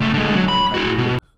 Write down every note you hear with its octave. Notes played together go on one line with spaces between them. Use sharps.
C#2 A3
D3 G#3
F#3
B5
E4 F#4
B2